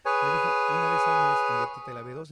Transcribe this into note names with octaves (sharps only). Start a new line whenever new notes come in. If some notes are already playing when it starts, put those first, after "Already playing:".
G#4 B4 C#5 G#5